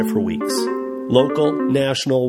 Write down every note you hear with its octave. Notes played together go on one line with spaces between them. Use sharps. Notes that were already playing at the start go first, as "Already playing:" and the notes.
Already playing: A3 F#4
D4 G4
C4
A#3 F#4
C4 G4
C4
D4 A4
D4
F#4
C4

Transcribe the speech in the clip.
it for weeks. Local, national,